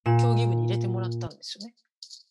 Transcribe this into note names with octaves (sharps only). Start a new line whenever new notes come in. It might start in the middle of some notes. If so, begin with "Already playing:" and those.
A#2 E7